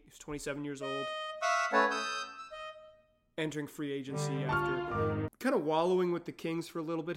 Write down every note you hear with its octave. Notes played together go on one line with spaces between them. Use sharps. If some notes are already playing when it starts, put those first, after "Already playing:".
D#5
E5 F5 C#6 D#6 E6 F#6
A3 C#4 B4 C#5 F#5 A5
D#6 E6 G6
E6
D#5
D3 G3
F4 A5 C#6 F6
F2 G#2 D#3 D6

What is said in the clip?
He was 27 years old, entering free agency after kind of wallowing with the Kings for a little bit.